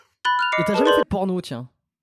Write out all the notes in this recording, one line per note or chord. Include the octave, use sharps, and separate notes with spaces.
B5 F#6 A6 G7
F6 F#6 F7
D#5 D6 C7 C#7
G#4 A#4 B4 A5
B4 D5 C6 G6 F#7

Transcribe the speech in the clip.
Et t'as jamais fait de porno tiens?